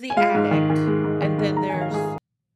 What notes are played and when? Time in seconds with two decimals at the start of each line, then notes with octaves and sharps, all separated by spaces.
0.10 G#5
0.17 G#3 F4 F5
0.35 G#2
0.51 D#3
0.70 D#3
0.87 G#3
1.04 G#2
1.21 D#3
1.38 G#2
1.56 G#2 A#5
1.69 D#3 G#5
1.81 F5
1.91 G#2 G#4 G#5